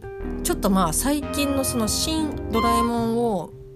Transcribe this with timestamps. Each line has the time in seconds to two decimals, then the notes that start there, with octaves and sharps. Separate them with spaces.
0.20 D#1
1.23 F2 D#5
2.54 C6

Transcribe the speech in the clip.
ちょっとまあ最近のその「新ドラえもん」を